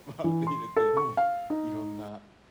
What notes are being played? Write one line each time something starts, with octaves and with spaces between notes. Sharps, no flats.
E3
C6
A4
C#6
F5
D#4